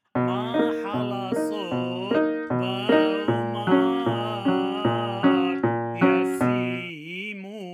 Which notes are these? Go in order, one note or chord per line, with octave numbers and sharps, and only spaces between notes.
B2
D#4
A#3
B2
A#3 D#4
B2
A#3 D#4
B2
A#3 D#4
A#2
F#3 C#4
A#2
F#3 C#4
A#2
F#3 C#4
A#2
F#3 C#4
B2